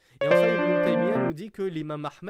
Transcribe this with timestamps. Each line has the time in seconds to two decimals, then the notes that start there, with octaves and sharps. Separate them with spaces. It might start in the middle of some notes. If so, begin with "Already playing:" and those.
0.21 C#5
0.31 F3 C5 D5
0.59 D4
0.87 A#3
1.15 C3